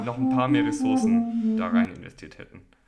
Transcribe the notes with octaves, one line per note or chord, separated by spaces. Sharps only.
C4
D4
C4
A3
A#3
A3
A#3